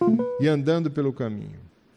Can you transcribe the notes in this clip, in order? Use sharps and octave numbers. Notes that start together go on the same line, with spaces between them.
F4
A3
A#3
B4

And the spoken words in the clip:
E andando pelo caminho.